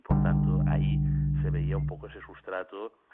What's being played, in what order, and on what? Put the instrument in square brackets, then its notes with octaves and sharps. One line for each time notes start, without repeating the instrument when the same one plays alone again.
[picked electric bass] B1 D3 G3